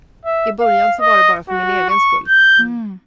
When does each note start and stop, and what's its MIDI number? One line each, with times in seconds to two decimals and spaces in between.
0.25 0.50 76
0.60 0.95 77
1.00 1.32 75
1.48 1.88 66
1.89 2.18 85
2.27 2.61 91